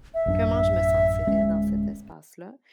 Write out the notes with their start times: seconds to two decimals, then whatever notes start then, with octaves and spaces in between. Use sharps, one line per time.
0.14 E5
0.26 A1 F#2 D4
1.26 D1 G#3 C#4